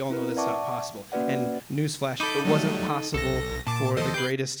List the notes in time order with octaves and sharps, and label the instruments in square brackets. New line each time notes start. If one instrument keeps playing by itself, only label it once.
[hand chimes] C4 E4 A#4 B4
D5 E5 F#5 A5 C#6 D6
A#3 C#4 F#4 B4 D5 F#5
[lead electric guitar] D#4 A4 [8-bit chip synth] B5 D6 G6
[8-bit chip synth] F#3 G3 A3
[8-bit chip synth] B1 A#6 [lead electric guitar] A4
[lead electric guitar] A#2 [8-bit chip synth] A5 D6
[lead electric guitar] D#2 F3 [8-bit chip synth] A4 C5 D#5
[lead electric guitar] G4 B4 [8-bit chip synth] G6 C7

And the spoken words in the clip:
all know that's not possible. And newsflash, it wasn't possible for the greatest